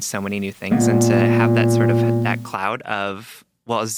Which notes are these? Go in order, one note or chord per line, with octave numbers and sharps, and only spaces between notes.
A#2 G#3 A#3 B3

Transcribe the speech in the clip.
so many new things and to have that sort of that cloud of well is